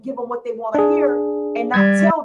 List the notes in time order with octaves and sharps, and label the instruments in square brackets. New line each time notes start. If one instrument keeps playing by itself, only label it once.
[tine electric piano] D4 G#4
[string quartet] G3 [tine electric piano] G#6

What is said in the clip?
to give them what they want to hear and not tell